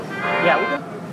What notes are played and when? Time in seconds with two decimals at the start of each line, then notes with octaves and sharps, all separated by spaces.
0.10 G4
0.21 D3 G3 C4 F4 G#4
0.32 A#4
0.42 C5